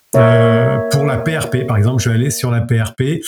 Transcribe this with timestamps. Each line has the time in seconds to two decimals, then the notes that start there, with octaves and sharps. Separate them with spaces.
0.14 A#3 A#4 C#5 E5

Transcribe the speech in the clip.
euh, pour la PRP, par exemple, je vais aller sur la PRP.